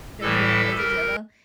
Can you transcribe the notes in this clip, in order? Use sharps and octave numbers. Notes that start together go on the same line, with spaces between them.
A2 E3 G3 A4
A#4